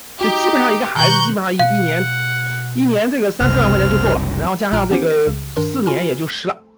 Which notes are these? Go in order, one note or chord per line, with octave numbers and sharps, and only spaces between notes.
D#4 F#4 G4
B2 D#3 A#5 C#6 F#6 G6
B2 F5 F#5
F#1 C2 C3 F6
A#1 A#2 A#5 F6 D7
E3 B3 C#4 G4 C5
A#6
C#2 C#3
G2 D#3 D4 A#4 C6
F4 F#4 G#5 B5 F6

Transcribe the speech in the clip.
所以基本上一个孩子基本上一一年，一年这个三四万块钱就够了，然后加上这个四年也就十来